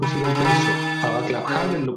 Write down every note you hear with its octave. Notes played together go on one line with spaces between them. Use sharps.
D#3
C#3
C#3
D#3
C#3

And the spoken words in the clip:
pusieron preso, a Václav Havel lo